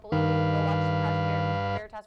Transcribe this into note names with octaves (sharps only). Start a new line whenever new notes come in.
G2 D#3 B4 F5